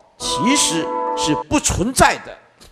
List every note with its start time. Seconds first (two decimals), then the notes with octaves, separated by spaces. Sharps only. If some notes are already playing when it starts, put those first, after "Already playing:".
0.20 B3 E4 B4 D5
0.49 B3 D4 F#4 B4
0.78 A3 E4 A4
1.07 D4 A4 D5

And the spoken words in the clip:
其实是不存在的，